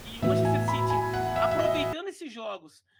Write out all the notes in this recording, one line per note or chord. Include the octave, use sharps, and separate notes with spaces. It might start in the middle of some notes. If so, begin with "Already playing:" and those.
A2 E3 B3 F#4 E5
G#5
B5
G#5
F#5
E5
E5
D#5